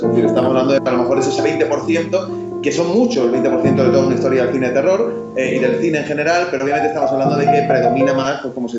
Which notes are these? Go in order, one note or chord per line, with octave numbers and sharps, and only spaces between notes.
A#2 F3 A3 F4
E4
F4
F4
G4
E4
E4
A2 G3
F4
F4
G4
F4
E4
E4
A2 E3 G3 F4
F4
A#4
D3 F3 A3 A#4
C5
A#4
F5
G5
E5
C3 E3 A3 F5
F5
E5
F5
C5